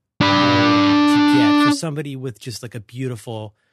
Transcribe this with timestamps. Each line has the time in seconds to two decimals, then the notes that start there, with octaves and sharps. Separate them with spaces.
0.21 D4 B5